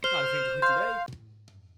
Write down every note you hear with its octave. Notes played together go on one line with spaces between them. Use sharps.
C5 F6 G7
F5 C6 G6